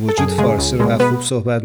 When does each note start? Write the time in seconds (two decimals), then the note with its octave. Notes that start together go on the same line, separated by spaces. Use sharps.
0.09 A4
0.18 F#2 G#4
0.38 C#3 G#3 G#4
0.59 C#2
0.79 B2 G#3
1.00 B2 B3 B4